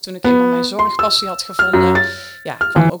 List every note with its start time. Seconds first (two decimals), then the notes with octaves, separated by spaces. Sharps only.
0.24 B3
0.79 C6
0.99 E6
1.59 F6
1.74 F#2
1.95 A6
2.61 F6
2.76 E3